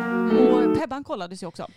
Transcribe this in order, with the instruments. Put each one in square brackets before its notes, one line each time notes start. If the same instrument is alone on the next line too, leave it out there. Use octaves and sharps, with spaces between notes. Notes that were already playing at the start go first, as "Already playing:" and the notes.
Already playing: [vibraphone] F#3 [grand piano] A#3 A#4
[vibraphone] F#4
[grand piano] A3 A4 [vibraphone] D#4
[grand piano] A3 A4 [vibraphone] D#4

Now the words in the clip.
Mm. Och Pebban kollades ju också.